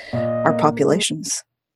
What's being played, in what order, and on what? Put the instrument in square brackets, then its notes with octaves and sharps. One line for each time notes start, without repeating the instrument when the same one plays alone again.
[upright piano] A#2 [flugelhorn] D#5
[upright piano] A#3
G#3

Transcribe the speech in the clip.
our populations.